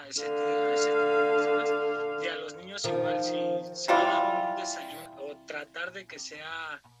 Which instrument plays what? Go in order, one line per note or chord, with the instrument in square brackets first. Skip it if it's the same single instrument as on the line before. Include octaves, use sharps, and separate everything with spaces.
[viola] D3 F5
[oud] D#3 F3
[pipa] E3 G3 F4